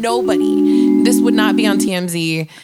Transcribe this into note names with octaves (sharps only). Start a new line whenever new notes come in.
F#4
D4
G#3
D4
B3
G#3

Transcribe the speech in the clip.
Nobody. This would not be on TMZ.